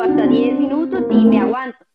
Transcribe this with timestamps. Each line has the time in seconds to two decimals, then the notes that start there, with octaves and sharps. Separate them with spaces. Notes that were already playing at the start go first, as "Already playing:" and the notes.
Already playing: F#4
0.08 D4
0.24 C4
0.93 A#3
1.10 A3
1.26 C4
1.34 A#3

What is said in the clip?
hasta 10 minutos y me aguanto,